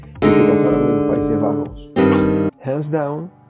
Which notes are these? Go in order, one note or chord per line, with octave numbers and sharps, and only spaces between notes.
D3 G#3 D#4
G2 D#3 G3 C4